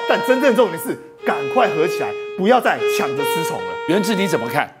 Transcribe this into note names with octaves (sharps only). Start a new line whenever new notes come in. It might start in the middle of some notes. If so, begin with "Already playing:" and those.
Already playing: A#4
G#4
G#4
A#4
A#4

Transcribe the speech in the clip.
但真正重点是，赶快合起来，不要再抢着吃虫了。元智你怎么看？